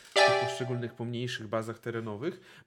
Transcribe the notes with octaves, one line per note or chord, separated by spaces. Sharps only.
G4 D5 E5 G5 G#5